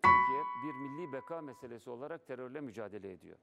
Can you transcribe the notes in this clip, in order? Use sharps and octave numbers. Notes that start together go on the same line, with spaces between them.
B5 C#6 B6